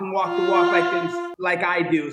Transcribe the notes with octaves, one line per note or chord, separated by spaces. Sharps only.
F4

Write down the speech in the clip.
and walk the walk like them like I do.